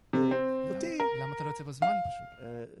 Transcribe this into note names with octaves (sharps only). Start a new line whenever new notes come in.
C3
C4
A#4
F5